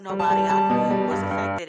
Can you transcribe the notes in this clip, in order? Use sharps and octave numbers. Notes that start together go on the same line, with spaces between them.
G3
A5
G3
G3 A5
B2
G3
G2
G2